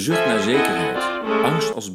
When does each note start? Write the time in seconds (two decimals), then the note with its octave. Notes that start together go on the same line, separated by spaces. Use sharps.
0.11 F3 A4 E5 G#5
0.50 C4 E4 A4 D#5 F#5 G#5
0.94 C4 F4 D5
1.24 G#3 A3 C#4 A4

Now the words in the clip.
zucht naar zekerheid, angst als